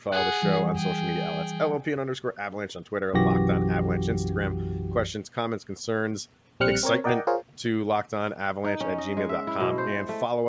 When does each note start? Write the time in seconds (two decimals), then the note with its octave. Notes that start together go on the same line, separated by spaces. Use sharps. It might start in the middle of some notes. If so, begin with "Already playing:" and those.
0.12 G#4 F#5 F#6
0.42 E3 G3
0.76 G#4 G5
3.13 B1 F#2 E3 F#4 G4 A#6
6.60 A#1 G3 C4 F6 F#6 C#7
6.83 C4 A#4 C#5
7.04 A#4 D5 D#5 F#5 G5
7.27 F4 G#4 A#4 C5 C#5
8.64 D#4
8.81 C#4
8.98 D#5
9.17 G#3
9.29 E5
9.47 E4
9.60 B2
9.78 C5
10.09 A3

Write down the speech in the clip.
Follow the show on social media outlets LOP and underscore Avalanche on Twitter, Locked On Avalanche Instagram. Questions, comments, concerns, excitement to locked on avalanche at gmail.com and follow